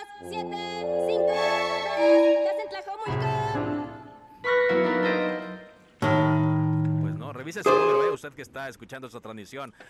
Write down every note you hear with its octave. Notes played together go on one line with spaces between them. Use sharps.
F2
D5
E5 A5 C#6
E4 D5 G#5 A#5
C2 A2 F#3 G#4 B5 E7
C4 D4 E4 F4
B4 B5 C#6 F6 F#6 A#6
F#3 A#3 B3 E4 F#4
D4 D#4 A#4 B4
A4 A#4 C5 D#5 G5
A2 D#3
G#4 C5 D5